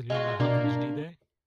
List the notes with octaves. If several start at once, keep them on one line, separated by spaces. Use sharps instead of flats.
G#3 F4 F#4
B2 A#3 D4 A#4 D5
D4